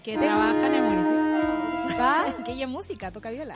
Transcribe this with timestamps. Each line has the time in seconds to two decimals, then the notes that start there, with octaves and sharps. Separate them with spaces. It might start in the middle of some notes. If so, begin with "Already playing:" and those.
0.15 D#4 F4 G#4
1.33 E4 F5